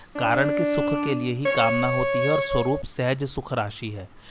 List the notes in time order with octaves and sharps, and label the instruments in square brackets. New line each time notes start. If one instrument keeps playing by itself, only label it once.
[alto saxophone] D4
C#5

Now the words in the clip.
कारण कि सुख के लिए ही कामना होती है और स्वरूप सहज सुख राशि है।